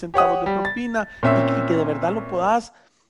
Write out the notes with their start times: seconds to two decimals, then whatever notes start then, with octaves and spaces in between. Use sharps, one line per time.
0.14 G4 C#5 F#5 D#6
0.46 G3
0.65 A6
1.23 A#2 C4 C#4 E5 E6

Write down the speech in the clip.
centavos de propina y, que de verdad lo podás,